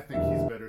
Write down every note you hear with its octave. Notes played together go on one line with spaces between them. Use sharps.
E1 E2 D3 G3 E5